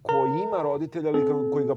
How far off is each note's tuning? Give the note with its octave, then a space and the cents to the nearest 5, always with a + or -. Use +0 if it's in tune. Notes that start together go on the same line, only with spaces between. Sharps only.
A#4 +0 A#5 -35
C4 +0 A4 -35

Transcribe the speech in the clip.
koji ima roditelja, ali koji ga